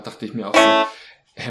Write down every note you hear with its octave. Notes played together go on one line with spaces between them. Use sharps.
A3 C#4 E4